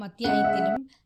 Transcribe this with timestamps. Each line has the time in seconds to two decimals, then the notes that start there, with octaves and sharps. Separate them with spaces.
0.24 C#3 G#3 F#5
0.44 E5